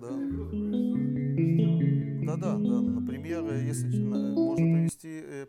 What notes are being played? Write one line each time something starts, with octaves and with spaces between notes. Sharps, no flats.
C#4
E2
G#3
B3
C#3
C#3
E3
A3
C#3
C#3
E3
G#3
B3
F#2
A3
E4
B2
B2
G#3
C#4
E4
E3